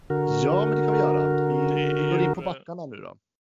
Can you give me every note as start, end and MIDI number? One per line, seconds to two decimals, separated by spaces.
0.10 2.33 50
0.10 2.33 66
0.10 2.33 70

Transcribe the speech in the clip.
Ja, men det kan vi göra. Vi, vi går in på backarna nu då.